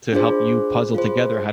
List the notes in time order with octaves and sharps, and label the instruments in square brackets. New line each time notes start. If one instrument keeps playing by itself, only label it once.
[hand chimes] D4 F4 G#4 C5
F4 G#4 C5